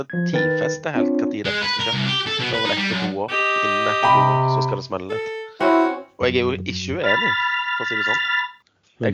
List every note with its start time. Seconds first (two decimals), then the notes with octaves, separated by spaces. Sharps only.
0.10 F3 G#6
0.33 D#3 A#4 B4 G5 A6
0.95 C4 D4 F4 C#5
1.45 G#3
1.61 B4
1.79 A#4
1.93 C2
2.05 G4
2.26 A4
2.39 B2
2.53 B4
2.65 D#4
2.77 G3
2.91 F#2
3.29 G4 D#5
4.03 C3 G5 B5
5.09 A4
5.60 C4 C#4 E4 F#4
6.21 F#2
7.03 B5 F6 A6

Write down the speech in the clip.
å tidfeste helt når dette skulle skje. Det var vel ett til to år. Innen ett til to år så skal det smelle litt. Og jeg er jo ikke uenig, for å si det sånn. Men